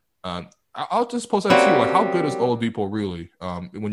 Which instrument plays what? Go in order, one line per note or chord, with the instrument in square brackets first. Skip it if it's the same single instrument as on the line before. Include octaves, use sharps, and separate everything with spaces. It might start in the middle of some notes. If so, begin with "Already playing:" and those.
[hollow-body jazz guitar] F#3 G3 A#3 C4 C#4 F#4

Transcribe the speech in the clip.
Um, I'll just pose that to you: like, how good is Oladipo really um, when